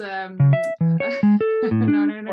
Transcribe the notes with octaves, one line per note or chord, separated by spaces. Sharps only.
C#3
E5
E3
C#5
G#3
A4
A2
D4